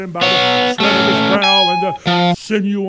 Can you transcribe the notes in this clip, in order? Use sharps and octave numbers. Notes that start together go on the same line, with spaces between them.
B3 C#5
A3 C#4
G#5
F3